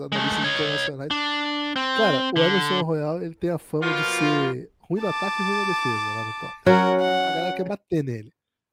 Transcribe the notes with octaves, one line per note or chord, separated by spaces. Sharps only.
G#3 A3
C#5 D#5
D4
C4
D3
B2 F3 A#3 F4
A5 D6
F#3 C#4 F#4 A#4 F#5
F#5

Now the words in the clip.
analistas internacionais. Cara, o Emerson Royal, ele tem a fama de ser ruim no ataque e ruim na defesa lá no Tottenham. A galera, quer bater nele.